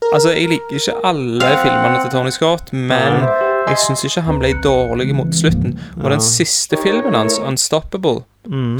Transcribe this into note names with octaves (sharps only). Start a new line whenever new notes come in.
A#4
C4 F5 F#5
G#2 B3 D6 A6
C5 E5
G4
D#5 G#5 C6
D2 C4 B4 A#5
A#1 F#6 C#7
C#3 E3 G#3 C4
E3 G#3
C#2 G#2 C#3 F3 G3 A#3
D#4 G4 A#4 C#5
A3 E4 A#4